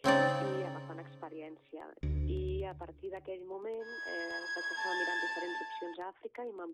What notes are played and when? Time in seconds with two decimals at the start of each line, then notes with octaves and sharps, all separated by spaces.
0.04 C#3 C4 D#4 D5
2.03 D2
3.85 G#6
4.77 A5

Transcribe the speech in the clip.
i agafant experiència. I a partir d'aquell moment eh, vaig estar mirant diferents opcions a Àfrica i me'n